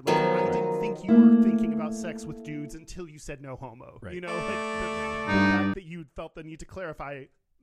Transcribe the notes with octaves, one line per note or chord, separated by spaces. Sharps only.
D#3 F3 F#3 B3
A3 A#3 E4
A3 D5
G2 D#4